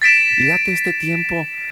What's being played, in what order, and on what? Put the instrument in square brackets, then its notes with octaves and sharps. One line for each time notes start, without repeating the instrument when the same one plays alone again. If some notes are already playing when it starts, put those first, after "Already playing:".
[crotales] A6 B6 D7 E7